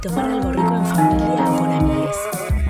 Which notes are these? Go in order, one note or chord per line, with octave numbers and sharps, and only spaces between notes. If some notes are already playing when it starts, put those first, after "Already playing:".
C4 G5
F3 A#5
D#3 G#5
C4 A#5
D#3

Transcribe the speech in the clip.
tomar algo rico en familia o con amigues.